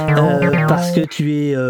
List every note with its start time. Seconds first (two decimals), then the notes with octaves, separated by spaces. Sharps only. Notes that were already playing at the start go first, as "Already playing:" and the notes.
Already playing: D#3
0.08 D3
0.25 A#2 F3
0.42 F3
0.53 F3
0.58 D#3
0.74 F3